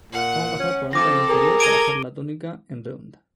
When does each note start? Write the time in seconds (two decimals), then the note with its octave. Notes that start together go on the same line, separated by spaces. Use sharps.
0.12 A#2 F#5
0.60 C#4
0.93 F3 C4 A4 D6 A#6
1.29 G#4 A#4
1.60 A4 A#5 G#6 D7 D#7 G7